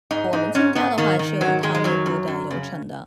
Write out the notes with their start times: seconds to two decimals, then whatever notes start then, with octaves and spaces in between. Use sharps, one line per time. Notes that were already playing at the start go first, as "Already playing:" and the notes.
0.11 G#2 D#4
0.33 G#2 D#4
0.55 G#2 C#4
0.75 G#2 B3
0.98 D#3 A#3
1.19 D#3
1.41 G#2 F#3
1.63 D#3 G#3
1.75 G#3
1.84 F#2 F#3
2.06 F#2
2.28 F#2
2.51 C#3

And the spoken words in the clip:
我们尽调的话是有一套内部的流程的。